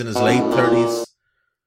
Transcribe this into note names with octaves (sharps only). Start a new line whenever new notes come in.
B2
F#2
A2
A#2
A#2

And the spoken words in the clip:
in his late thirties.